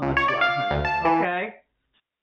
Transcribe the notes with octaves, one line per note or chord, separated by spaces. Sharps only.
C#2
C#5
D5
F5
D2
A5
E3